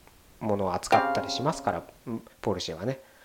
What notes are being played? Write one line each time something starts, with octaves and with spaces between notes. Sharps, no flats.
C#3 C4 G4 F5